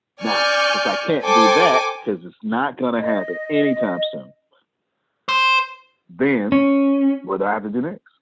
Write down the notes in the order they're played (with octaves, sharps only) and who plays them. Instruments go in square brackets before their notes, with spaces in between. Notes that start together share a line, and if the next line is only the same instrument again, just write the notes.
[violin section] D5 G#5 C#6 F6 G6
A4 C5 G5 G#5 D6
[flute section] D#5
[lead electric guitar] C5
[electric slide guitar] C#4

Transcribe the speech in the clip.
Now, since I can't do that because it's not going to happen anytime soon, then what do I have to do next?